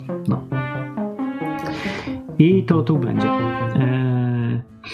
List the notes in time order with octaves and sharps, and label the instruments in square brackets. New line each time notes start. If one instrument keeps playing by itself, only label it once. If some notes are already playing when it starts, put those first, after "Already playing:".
Already playing: [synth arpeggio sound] C3
F3
C3
[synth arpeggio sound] C3 [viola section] D4
[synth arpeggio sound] C3
G#3
[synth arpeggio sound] C4 [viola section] C#4
[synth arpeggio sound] D#3
D#3
G3
C4
D#3
A#2
A#2
F3
[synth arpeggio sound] G#3 [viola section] C4
[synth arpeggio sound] A#2
A#2
C#4